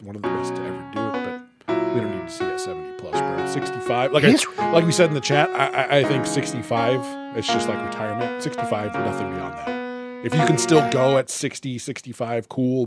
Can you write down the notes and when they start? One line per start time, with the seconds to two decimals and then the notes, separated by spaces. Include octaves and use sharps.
0.24 B2 F#3 C#4
0.96 C#4
1.14 B3
1.68 A#2 F#3 E4
2.40 F#4
3.13 C#3 F#3 G#4
3.38 F#4
3.62 F#4
3.86 F#4
4.58 A#2 G#3 G#4
5.32 F#4
6.04 C#3 E3 G#3 D#4
6.77 C#4
7.48 A#2 G#3 A#3
8.21 B3
8.58 A#3
8.94 C#3 F#3 A#3
9.67 B3
10.32 B3
10.39 A#2 F#3 A#3
10.75 A#3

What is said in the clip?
One of the best to ever do it. But we don't need to see at 70 plus, bro. 65. Like I, like we said in the chat, I, I, I think 65. It's just like retirement. 65, nothing beyond that. If you can still go at 60, 65, cool.